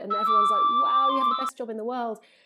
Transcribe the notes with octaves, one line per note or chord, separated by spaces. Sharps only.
E6
D6
C6
D6
E6